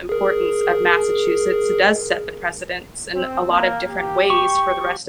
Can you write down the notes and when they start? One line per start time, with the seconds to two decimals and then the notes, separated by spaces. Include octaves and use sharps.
0.09 G#4 A#4
3.15 C4
3.49 A#3
3.88 G4
4.30 C#6